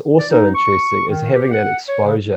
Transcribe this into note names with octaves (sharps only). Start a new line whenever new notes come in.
D5
D#4
C#6
D#3
G4
F#5
C#5
C#3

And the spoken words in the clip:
also interesting is having that exposure